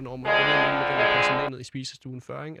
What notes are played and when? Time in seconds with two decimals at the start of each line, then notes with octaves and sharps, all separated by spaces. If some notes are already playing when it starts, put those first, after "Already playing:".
0.24 F2 D3 G#3
0.96 G#3